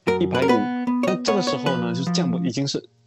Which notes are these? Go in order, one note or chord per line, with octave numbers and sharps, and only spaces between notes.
F#2 A#4
B4
A#4
B3 B4
B3
C#5
D#5
B3 C#5
C#5
F3 B4
F3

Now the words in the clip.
一百五，那这个时候呢，就是降不已经是